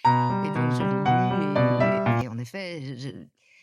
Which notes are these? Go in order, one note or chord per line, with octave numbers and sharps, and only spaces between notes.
B2 A#5
G3
B2
G3
B2 F#5
G3
B2 D5
G3 E5
A#2